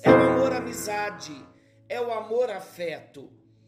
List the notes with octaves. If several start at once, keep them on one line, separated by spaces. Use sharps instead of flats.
F2 B2 E3 C5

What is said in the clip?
É o amor amizade, é o amor afeto.